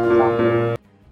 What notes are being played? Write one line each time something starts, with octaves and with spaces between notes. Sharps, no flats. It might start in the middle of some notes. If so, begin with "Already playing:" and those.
Already playing: A#2 F4
A#2
A#2